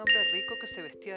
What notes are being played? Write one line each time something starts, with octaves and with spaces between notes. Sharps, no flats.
A#6 F7